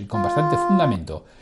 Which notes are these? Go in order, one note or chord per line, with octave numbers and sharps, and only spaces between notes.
F4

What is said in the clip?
y con bastante fundamento,